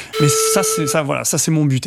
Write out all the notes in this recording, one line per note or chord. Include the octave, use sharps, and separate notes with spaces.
A4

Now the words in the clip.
mais ça c'est ça voilà, ça c'est mon but.